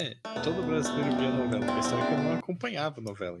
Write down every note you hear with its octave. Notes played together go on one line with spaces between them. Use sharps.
A3
E1 B3
B2
E1 A3
G3
B2
A3
E1
E1 D4
C4 E4
E2 C4 E4
D4
B2
D4